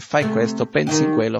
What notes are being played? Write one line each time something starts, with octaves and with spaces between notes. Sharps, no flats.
C3 A3
D#3 D#4 G4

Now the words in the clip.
fai questo, pensi in quello,